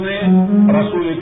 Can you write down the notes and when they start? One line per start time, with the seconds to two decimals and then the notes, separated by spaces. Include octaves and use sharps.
0.21 F#3
0.51 G#3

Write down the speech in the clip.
نے رسول